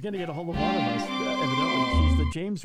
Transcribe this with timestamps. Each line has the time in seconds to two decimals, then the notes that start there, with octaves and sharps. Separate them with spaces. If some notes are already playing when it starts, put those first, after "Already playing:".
0.16 F#5
0.54 G3 A3 D4 F4 G4
1.06 C4 C5 C6 D6
1.93 D#2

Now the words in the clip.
going to get a hold of one of us. Uh, evidently, Oh. she's the James